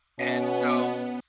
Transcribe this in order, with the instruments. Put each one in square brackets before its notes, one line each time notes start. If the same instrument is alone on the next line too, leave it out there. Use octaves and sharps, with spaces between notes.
[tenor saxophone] B2 [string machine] B3 [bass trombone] C#4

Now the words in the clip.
and so